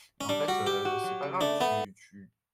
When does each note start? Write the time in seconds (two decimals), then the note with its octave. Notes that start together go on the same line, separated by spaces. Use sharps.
0.21 C#4
0.29 G3 D4
0.48 G3 F#4
0.66 F#4 G4
0.85 F#4
1.04 F#3
1.23 C#3
1.41 A3 D4
1.60 A3 B3